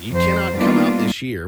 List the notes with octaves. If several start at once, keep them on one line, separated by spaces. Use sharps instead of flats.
F2 C5
G3 A#3 B3 D4 D#4 F4